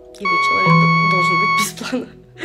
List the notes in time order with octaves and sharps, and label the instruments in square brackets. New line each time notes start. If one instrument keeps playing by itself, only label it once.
[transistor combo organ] C#6
[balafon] E3 C6